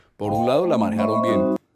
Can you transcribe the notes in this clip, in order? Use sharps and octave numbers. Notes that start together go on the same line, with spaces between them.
C5 D#5 F5 G5
A3
C5 C#5 D#5 E5 B5 C#6
G3 C4 D#4 F#4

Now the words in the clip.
por un lado la manejaron bien.